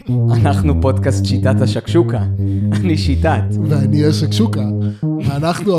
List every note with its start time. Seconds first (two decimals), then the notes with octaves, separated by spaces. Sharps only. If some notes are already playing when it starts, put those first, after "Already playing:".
0.09 B2
0.19 A#2
0.41 G2
0.63 E2
0.85 G2
1.07 G2
1.30 G2
1.42 G2
1.51 G#2
1.88 G#2
1.95 A#2
2.18 G2
2.38 G2
2.61 G#2
2.83 G2
3.05 E2
3.27 G2
3.49 G#2
5.03 D#3